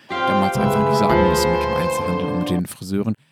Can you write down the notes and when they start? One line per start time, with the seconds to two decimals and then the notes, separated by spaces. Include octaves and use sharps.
0.10 C4 F4 G4 C5 F5 G5
0.55 C#3 G#3 A3 G#4 B4 E5
1.09 D2 F3 C5
1.92 D3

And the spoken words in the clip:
damals einfach nicht sagen müssen mit dem Einzelhandel und mit den Friseuren.